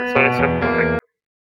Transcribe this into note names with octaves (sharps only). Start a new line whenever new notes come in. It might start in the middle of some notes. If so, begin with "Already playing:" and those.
Already playing: B3
B2
E2
E2 A#3